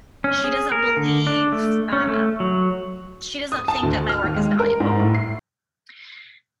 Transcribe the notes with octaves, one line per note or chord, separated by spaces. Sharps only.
C#4
G#4
A#4
D3
D4
A3
C#4
A3
F#3
D#6
A5
D2
F6
D#2
G#3
A#4
G#2
A2
C7